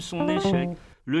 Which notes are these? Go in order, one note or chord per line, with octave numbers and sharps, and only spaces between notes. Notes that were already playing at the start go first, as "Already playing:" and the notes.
D4
D#4
G4
G3
F3